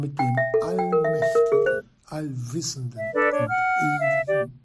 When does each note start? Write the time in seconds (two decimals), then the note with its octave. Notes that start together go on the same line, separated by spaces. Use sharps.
0.19 G5
0.37 E5
0.54 A4
0.79 G5
0.92 A#4
1.04 E5
1.22 E5
1.35 A#4
1.52 G#4
1.66 C5
2.97 E5
3.14 D4 A4 B4 D5
3.31 D4 C#5
3.49 F#5 F6
4.00 E5 F5
4.27 G4 D5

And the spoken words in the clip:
mit dem allmächtigen, allwissenden und ewigen